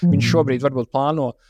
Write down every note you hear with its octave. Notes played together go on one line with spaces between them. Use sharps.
F3
G#2
A#2